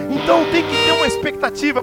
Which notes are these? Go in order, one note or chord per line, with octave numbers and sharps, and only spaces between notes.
D#3 B3
A#4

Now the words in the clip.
Então tem que ter uma expectativa.